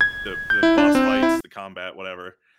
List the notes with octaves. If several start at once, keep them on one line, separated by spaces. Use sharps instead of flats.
G#6
G6
E4
D4
C4
E4